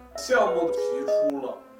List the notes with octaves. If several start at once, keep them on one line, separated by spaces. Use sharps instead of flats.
E5
B4
G#4
D#5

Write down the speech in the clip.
项目提出了